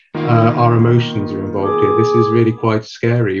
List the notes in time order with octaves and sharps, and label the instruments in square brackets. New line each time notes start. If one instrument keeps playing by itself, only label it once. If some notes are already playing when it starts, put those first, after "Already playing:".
[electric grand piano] D#3 F4 [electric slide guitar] A#3 B3 F5
[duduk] G#4 [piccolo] D6